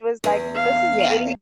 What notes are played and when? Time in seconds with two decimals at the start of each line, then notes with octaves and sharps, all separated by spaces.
0.24 E2
0.55 F5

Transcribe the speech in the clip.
was like this is Yeah, getting it